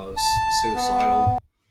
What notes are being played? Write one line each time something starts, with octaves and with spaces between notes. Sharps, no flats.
A5
B3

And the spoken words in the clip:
was suicidal.